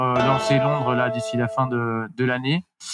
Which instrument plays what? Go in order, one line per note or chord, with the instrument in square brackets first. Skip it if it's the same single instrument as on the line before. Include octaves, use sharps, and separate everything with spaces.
[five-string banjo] A3 A4 [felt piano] E5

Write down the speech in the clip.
lancer Londres là d'ici la fin de, de l'année